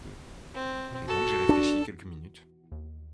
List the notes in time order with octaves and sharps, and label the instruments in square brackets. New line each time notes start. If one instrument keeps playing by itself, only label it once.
[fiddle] C4
[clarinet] F#4 [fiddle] A4
[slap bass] D4